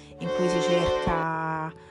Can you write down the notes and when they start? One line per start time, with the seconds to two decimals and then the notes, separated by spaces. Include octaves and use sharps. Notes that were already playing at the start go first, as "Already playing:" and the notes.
0.22 D4 F#4 A4 C5